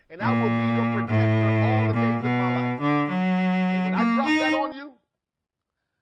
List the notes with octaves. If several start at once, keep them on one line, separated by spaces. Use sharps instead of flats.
A#2
A2
A#2
B2
D3
F#3
A#3
D#4